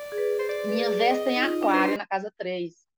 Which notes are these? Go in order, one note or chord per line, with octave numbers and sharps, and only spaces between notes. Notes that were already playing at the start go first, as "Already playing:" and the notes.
Already playing: D5
G#4
B4
C5
D5
B4
G#4
D#5
D#4
F4
D#4
D4
D5
B4 C5